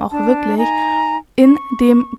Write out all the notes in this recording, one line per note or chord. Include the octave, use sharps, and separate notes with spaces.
D4 A5
D#4 G#5 A#5
C#6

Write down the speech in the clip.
auch wirklich in dem